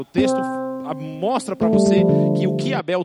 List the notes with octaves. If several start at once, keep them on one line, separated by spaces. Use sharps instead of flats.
C4
A3
G3
G3
F3
D3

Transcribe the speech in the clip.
o texto mostra para você que o que Abel